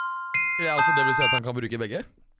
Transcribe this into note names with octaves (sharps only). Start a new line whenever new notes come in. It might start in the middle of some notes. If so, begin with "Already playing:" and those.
Already playing: C6 F6
C7 D#7
A5 D#6 G6
D7 F7